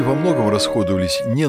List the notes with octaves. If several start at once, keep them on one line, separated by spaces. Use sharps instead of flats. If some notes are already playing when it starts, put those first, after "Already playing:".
Already playing: G2 D#3 A#3 D#4
C#5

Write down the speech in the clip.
во многом расходовались не